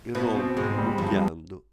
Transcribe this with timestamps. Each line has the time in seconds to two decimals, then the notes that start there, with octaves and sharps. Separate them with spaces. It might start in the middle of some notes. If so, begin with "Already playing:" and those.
0.15 B2 B3
0.36 C4
0.57 G#2 G#3
0.78 G3
0.98 G2 F3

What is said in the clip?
irrompono mugghiando